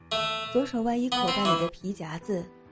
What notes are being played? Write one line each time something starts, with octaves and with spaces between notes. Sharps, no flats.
A3
B3
C4
E3